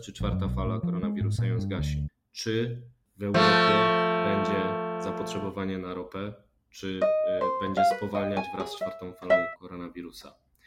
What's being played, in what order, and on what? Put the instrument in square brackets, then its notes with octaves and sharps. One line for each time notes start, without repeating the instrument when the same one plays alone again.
[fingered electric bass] A#1
F#2
B1
A2
F3
G#3
G#2
A#2
G2
D2
[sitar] F3 A3
[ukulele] D#5
C5
F5
B4
D#5
G#5
G#4
E5
E5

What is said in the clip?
czy czwarta fala koronawirusa ją zgasi? Czy w Europie będzie zapotrzebowanie na ropę czy y, będzie spowalniać wraz z czwartą falą koronawirusa.